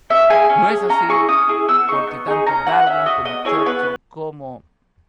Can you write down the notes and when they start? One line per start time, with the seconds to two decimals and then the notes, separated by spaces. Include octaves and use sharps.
0.10 C#4 E5
0.29 G#4 G#5
0.49 C#4
0.69 G#4
0.89 C#4 A#5
1.09 E4 G#4 C#6
1.28 C#4 D#6
1.49 E4 G#4
1.68 B3 E6
1.88 D#4 G#4 C#6
2.07 B3
2.27 D#4 G#4
2.47 C#4 A#5
2.67 F#4 F#5
2.86 C#4 E5
3.06 F#4 D#5
3.25 B3 D#5
3.45 E4 G#4 C#5
3.66 B3 B4